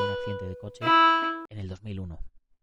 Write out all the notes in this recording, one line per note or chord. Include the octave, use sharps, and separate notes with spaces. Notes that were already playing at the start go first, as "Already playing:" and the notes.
Already playing: B4
E4